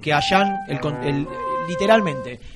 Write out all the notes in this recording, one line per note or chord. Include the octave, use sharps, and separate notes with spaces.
G5
B2
C5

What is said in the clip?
que Allan, el, el- literalmente,